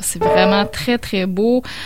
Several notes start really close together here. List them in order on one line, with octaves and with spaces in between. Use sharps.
A4 D5 D#5